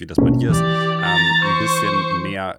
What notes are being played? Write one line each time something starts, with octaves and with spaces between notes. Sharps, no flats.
B2 A#3 C#4
E3 G4 D5
A#5 A6
C5 C#6